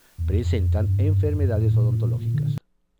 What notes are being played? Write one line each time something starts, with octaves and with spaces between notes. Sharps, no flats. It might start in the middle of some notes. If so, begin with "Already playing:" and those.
E2
F2
F2
G2
F2
A2
A#2
A#2
A#2
D3